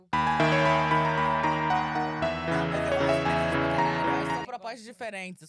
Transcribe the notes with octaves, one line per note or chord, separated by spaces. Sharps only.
D#2 B5
G#5
D#3 E5
C#5
D#2 B5
D#3 B5
A#5
D#2 B5
D#3 A#5
D#2 F#5
D#3 F#5
E2 E5
C#3 E3
E2 D#5
C#5
C#3 E3
E5
E2 G#5
C#3 E3
E2 A#5
C#3 E3
A#5